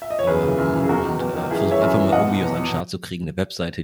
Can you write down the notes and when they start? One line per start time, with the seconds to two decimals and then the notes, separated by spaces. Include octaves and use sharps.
0.02 E5
0.10 D#5
0.19 C#5
0.27 F#2 G#4 B4
0.43 C#3 E3
0.58 F#2
0.74 C#3 E3
0.84 G#4
0.89 E2 F#4 A#4
1.04 D#3
1.20 E2
1.36 D#3
1.50 F#2 E4 G#4
1.66 E3
1.71 C#5 E5
1.81 F#2
1.98 E3
2.12 E2 D#5 F#5
2.28 B2
2.43 E2
2.59 B2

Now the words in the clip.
Ähm, und äh, versuch einfach mal irgendwie was an den Start zu kriegen, eine Webseite,